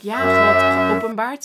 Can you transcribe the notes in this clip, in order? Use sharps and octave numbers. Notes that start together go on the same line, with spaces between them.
F#2 E5